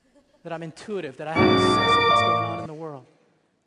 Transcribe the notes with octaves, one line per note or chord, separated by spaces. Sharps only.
B1 G#2 C#4 F#4 D6
A#4
A2 D5 F5 C#6